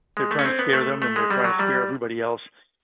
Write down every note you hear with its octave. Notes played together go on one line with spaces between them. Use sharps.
G#3
A3
C#4
C4
B3
A3
A3
G#3
G3
F#3
G3